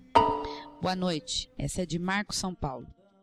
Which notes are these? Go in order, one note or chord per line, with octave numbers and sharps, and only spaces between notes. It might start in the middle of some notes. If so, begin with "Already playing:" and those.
D3 A#5 B5